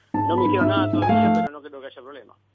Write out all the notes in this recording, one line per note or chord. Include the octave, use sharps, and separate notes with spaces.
G#2 A5
B3
B5
G#2
G#2 E5
G#2
G#2
G#5
A3 F5
F3